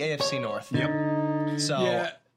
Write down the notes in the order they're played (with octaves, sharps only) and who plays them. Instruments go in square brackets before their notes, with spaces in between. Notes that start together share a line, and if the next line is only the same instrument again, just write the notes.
[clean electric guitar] C#5
[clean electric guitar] D3 [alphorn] D#4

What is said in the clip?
AFC North. Yep. So yeah